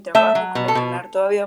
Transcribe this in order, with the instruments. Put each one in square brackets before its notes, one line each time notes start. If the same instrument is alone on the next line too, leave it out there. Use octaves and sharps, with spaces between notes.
[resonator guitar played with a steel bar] A3 E5
F#3
B2
A4
B2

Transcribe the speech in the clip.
trabajo, con entrenar todavía